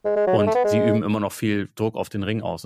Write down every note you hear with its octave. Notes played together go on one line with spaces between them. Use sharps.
G#3
G#3
F#3
G#3
A3
B3
G#3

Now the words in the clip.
Und sie üben immer noch viel Druck auf den Ring aus.